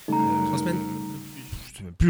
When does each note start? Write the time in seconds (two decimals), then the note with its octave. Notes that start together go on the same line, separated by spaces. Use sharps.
0.08 C#3 G3 A3 D#4 A#5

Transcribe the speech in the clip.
Trois semaines Un peu plus. Je sais même plus.